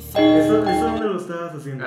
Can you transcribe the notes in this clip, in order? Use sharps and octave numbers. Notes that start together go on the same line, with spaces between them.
D#4 G#4 D#5 G5
D#4 G#4 D#5 G5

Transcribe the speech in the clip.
¿Eso, ¿Eso dónde lo estabas haciendo?